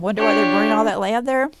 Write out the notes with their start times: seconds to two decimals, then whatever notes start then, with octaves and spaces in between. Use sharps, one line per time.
0.18 D4 F4 G4 C#5